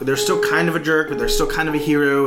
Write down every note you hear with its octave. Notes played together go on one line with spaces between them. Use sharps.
G#4
G#4
A4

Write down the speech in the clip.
They're still kind of a jerk, but they're still kind of a hero.